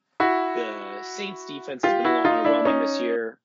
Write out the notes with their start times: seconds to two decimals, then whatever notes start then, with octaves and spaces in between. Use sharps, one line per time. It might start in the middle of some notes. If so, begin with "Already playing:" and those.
0.20 E4 F#4
1.83 F4 G4
2.05 E4 F#4
2.25 D#4 F4
2.45 D4 E4
2.65 C#4 D#4